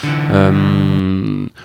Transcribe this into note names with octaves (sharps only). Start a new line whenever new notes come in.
D3 E3